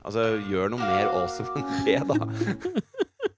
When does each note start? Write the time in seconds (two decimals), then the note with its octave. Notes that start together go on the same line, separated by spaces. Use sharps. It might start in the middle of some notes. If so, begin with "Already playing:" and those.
0.23 A#2
0.78 A#3 F#4 F5 D6
1.57 C#4
2.12 A2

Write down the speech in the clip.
Altså, gjør noe mer awesome enn det, da.